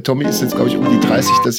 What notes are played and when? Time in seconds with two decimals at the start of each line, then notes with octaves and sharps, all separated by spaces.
0.24 F1 G#3
0.52 G1 D5
0.82 C4 D4 C5
1.02 G2 E3 B3
1.26 C6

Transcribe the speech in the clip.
Tommy ist jetzt, glaube ich, um die 30, dass